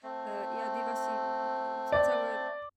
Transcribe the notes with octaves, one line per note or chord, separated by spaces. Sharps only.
A3 C4
D5